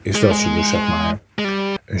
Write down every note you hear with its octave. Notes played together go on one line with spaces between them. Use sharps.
G#3
G3
G#3
G#3
G3